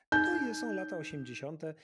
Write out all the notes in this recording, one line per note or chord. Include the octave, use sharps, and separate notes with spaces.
D#4 G6